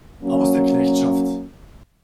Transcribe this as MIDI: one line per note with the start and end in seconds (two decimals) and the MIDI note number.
0.22 1.47 54
0.22 1.47 58
0.22 1.47 61